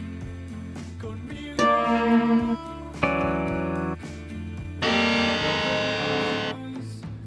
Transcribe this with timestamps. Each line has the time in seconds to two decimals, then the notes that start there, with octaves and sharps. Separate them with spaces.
1.59 A#3 D5
3.03 E3 F#3 C#4 D5
4.82 G3 A#3 G4 A4 D#5
5.39 D#3 G#3 D#4
5.96 G#2 D3